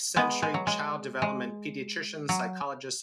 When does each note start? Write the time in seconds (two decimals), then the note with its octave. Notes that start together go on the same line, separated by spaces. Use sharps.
0.16 G#3 B3
0.42 G#3
0.54 F#3
0.67 G#3
1.22 G#3
2.29 F#3